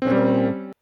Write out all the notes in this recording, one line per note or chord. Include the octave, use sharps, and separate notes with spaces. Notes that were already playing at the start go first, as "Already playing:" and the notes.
G3 C4 C#4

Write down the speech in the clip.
Pero